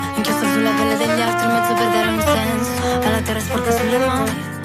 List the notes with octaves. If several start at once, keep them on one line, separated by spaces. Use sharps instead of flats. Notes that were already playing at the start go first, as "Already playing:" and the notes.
Already playing: C#4
D4
C#4
D4
D#4
E4
F4
F4
E4
D#4
D4
C4
B3
B3
C4
B3
A#3
B3
B3
C4
B3
A3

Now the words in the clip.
Inchiostro sulla pelle degli altri in mezzo per dare un senso. Alla terra sporca sulle mani